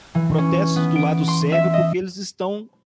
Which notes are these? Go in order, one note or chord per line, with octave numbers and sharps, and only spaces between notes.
E3
C#4
B3
D7
C6
E5
D#5